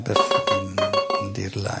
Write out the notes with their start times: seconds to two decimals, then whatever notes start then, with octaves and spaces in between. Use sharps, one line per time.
0.16 C#5
0.31 C#5
0.47 C#5
0.78 D#5
0.93 C#5
1.10 C#5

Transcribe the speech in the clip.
per mm, dirla